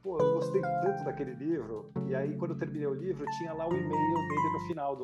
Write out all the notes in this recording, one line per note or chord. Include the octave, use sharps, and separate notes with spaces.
C#3 E3 G#3 B4
C5
F5
G5
C#3 F#3 A3
A5
G2 D3 F3 A#5
A#5
A#5
C6
B5